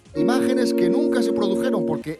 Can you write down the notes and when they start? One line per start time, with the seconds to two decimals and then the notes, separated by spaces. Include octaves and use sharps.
0.14 A#3 C#4 F4 A#4 C#5
0.73 A#3 C#4 F4 A#4 C#5
1.31 A#3 C#4 F4 A#4 C#5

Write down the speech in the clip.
Imágenes que nunca se produjeron porque